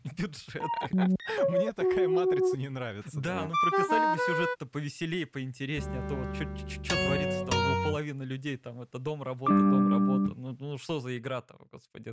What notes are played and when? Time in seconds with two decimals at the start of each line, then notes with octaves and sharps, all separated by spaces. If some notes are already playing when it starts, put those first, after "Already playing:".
0.60 A#5
0.93 F#3
1.20 A#6
1.38 C#5
1.81 F#4
3.31 F#2
3.54 D6
3.72 G4
3.89 D#4
4.18 B4
5.77 D2 G3
6.90 G1 F#3 C#5
7.51 F#2 A#4
9.46 G3 D4 D6